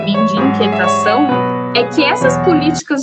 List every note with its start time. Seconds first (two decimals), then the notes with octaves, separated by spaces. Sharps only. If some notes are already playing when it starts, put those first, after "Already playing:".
Already playing: G#2 E3 G#3 E5
0.14 C#5
0.37 G#2 F#3 G#4
0.61 G#4
0.72 E5
0.83 C#5
1.06 F#5
1.29 B2 F#3 B4
1.75 G#4
1.98 B4
2.21 E2 B2 F#3 C#5
2.44 F#5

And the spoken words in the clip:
mim de inquietação, é que essas políticas